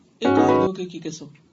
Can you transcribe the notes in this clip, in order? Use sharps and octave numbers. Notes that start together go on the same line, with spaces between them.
G#2 C#4 F#4
D#4 G#4
D#3
F#4 B4